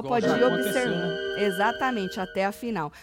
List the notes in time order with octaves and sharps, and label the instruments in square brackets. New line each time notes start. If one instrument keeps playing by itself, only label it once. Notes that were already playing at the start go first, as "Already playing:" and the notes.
[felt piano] G3 C4 A#6 [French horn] G4 [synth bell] A#4 D#5 [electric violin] F#6 G6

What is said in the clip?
Igual pode ir observando. né? Exatamente, até a final.